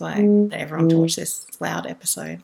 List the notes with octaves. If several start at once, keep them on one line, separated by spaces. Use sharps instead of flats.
G#3
E3